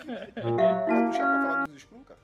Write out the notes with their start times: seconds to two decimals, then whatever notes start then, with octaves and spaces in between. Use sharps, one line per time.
0.40 A#2
0.58 F#3 G4 E5 F5
0.87 A#3 E4 F#4 A5
1.15 C#4 F5
1.46 C#4